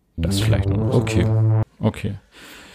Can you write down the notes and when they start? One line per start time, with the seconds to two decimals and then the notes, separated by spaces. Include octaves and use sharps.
0.18 E2
0.28 G2
0.40 A2
0.53 G2
0.65 G2
0.77 A2
0.88 C3
0.99 A2